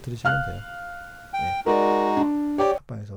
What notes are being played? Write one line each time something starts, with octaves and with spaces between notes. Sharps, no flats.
F5 F6 F#6
G5
G#3 D#4 F#4 A#4 D5
D4
G4 C#5 D5 G5